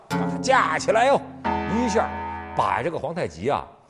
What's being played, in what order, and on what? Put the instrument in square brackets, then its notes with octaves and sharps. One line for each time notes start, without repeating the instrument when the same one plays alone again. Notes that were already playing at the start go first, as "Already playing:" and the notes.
[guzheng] F2 C#3
[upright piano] E2 G#3 A5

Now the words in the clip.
把他架起来哟，一下把这个皇太极啊。